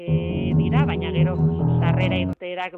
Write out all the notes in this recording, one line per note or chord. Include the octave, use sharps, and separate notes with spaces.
E2
F#1
E2
E2
F#3
E2
E2
E1
E3
F#2